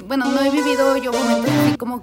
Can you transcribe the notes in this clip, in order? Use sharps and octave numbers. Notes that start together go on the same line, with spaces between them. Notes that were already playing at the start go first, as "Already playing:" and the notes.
C#4
B4
A#3 A#4 D5
A2 C3 D4 B6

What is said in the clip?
bueno, no he vivido yo momentos así como